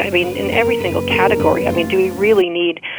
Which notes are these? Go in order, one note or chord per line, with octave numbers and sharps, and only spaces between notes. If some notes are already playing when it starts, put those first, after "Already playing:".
Already playing: F#1
B4
F2 D3 F3 A#3
A#4
F#1 B4
A#4
F2 D3 F3 A#3
B4
A1 F4
A2 F3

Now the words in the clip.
I mean, in every single category. I mean, do we really need